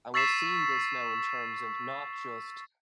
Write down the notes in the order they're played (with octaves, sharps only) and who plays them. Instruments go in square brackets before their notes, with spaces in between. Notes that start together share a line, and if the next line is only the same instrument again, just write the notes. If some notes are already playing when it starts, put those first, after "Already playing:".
[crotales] C#6 E6 A6 B6 C7 E7